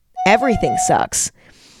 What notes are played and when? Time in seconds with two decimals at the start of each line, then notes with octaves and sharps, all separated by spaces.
0.16 F#5
0.40 F5
0.63 F#5